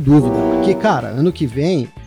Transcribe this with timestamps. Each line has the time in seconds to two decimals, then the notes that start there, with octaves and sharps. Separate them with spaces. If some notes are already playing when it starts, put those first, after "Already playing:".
0.18 A#2 F#3 B3 E4 G4